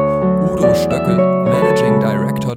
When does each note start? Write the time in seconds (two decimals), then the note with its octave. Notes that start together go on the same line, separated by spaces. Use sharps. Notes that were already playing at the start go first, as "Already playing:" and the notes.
Already playing: D2 C#5
0.21 D3 F#3
0.62 E2 D5
0.90 E5
1.04 C#3 F#3
1.18 C#5
1.45 D2 C#5
1.54 B4
1.62 A4
1.70 B4
1.87 C#3 G#3